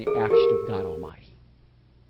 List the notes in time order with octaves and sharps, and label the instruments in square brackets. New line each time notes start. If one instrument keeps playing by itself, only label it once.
[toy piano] G#4 A4
G4 A4 A#4